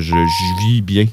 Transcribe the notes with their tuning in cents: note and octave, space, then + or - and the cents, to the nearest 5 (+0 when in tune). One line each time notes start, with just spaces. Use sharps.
A#5 -10